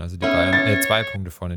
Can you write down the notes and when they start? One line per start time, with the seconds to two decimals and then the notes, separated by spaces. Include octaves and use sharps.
0.22 B3 C#4 C#5 E5
0.53 A6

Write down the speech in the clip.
Also die Bayern, äh, zwei Punkte vorne.